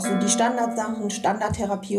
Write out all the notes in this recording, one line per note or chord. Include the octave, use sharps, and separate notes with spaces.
A#3 B3 D5 C#7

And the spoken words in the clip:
so die Standardsachen, Standardtherapie